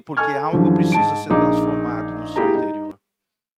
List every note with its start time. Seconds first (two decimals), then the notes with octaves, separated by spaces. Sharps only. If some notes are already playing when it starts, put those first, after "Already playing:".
0.17 A4 G#5 C#6 F6 G#6
0.52 F#2 D3 E3 F3 G3
0.92 G#2 A5 D7
1.30 A#1 A#3 D#4 G#4 D6
2.36 A#3 E4 G4 G#4 A#5
2.55 D#4